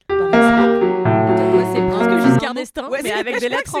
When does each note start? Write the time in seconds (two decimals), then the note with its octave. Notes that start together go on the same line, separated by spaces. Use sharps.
0.09 G4
0.33 A#3
0.57 G4
0.81 F#3
1.05 A2
1.29 F#3
1.53 F#3
1.76 F#3
2.00 A#3
2.24 C3